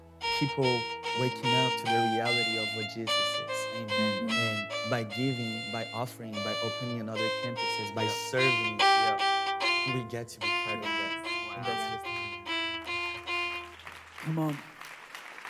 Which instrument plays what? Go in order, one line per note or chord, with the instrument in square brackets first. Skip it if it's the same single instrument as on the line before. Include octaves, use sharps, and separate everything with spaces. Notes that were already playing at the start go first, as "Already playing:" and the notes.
[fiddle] A#4
A#4
A#4
A#4
G5
F5
D5
C5
C5
E5
D5
F5
D5
C5
A#4
A#4
F4
G4
G4
F4
F4
E4
F4
G4
F4
E4
F4
F4